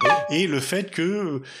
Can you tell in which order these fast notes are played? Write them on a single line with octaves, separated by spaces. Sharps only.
C#6 D5 G#5